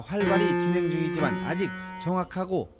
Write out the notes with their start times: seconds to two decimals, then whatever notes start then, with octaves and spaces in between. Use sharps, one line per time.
0.20 F#3
0.26 F3
1.19 F#3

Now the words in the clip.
활발히 진행 중이지만 아직 정확하고